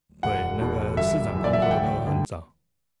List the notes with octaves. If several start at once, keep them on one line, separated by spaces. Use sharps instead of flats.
E1 F#5
E2 B2
G1 E5
F#2 E3
D5
E5
F#5
D2 G5
D3